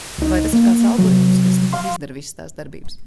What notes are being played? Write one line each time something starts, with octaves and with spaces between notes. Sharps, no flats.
C#2 D#4
A#3
C3 F#3
F5 C6